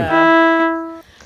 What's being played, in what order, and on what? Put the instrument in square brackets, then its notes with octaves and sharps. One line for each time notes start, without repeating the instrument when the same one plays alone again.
[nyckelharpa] E4